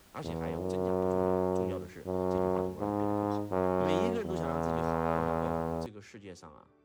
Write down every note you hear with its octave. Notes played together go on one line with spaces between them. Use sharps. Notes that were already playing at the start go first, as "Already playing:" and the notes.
E2
F#2
F#2
G#2
F#2
E2